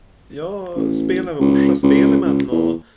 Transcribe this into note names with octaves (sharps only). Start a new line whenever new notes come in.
A1
C#2
C#2
C#2
E2